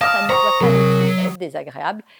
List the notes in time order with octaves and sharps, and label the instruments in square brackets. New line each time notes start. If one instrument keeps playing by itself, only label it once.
[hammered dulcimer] D#5 [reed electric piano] F5 D6 F6 [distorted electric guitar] A5
[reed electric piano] C5 [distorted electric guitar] A#5 [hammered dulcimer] C#6
[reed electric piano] C3 G#4 A#4 [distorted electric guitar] F#3